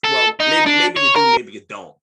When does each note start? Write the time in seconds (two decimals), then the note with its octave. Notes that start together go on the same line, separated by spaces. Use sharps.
0.05 A4
0.40 D#4
0.66 D4
0.96 C#5
1.16 A#4